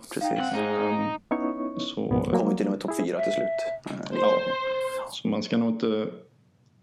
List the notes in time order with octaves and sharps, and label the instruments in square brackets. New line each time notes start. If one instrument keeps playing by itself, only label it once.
[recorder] D#4 [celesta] F5 G5
[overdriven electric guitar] G2 F#5 [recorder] C4
[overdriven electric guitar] D#4 [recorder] G#4
[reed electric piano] B3 C#4 D#4 E4 C#5 C#6
C#2 G#2 B2 B3
F#3 A#3
E4 G#4
[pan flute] E5
[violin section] C5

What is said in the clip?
Precis. Ehm, Så, Kom ju till och med topp fyra till slut, eh, Linköping. så man ska nog inte